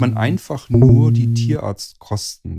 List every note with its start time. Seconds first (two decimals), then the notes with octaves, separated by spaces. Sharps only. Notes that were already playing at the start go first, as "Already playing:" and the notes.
Already playing: A2
0.74 A#2
0.82 C3
0.89 A#2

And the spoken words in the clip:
man einfach nur die Tierarztkosten